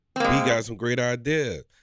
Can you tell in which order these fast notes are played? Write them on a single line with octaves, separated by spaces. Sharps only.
C4 A#3 G#3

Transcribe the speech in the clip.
B got some great ideas.